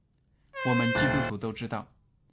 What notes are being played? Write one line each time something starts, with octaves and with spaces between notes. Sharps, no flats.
C5
D#1 F#6 A6